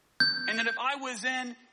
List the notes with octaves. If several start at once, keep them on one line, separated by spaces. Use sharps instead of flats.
G6